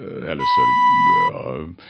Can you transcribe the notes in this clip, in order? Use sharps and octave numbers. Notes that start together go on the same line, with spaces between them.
B5